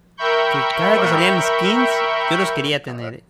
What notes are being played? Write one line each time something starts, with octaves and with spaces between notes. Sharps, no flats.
A#4 E5 G5 B5 C#6 G6